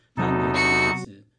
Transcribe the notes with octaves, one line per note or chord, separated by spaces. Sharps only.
E2 C3 F#3 D#4 A4
F#4 C#7